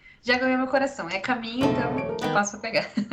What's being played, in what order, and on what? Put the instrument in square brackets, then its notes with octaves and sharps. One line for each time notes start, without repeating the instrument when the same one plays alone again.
[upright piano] F#1 B1 G2 [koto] F3 A3
[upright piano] D#1 C#5 D7
A#4
[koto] D#3 B3 [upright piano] B4 G5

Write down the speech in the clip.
já ganhou meu coração. É caminho, então eu passo pra pegar.